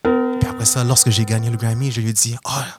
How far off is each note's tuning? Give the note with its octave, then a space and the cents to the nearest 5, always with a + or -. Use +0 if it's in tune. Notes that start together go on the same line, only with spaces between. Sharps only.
B3 +45 A#4 -10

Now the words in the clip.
Et puis après ça, lorsque j'ai gagné le Grammy, je lui ai dit Oh,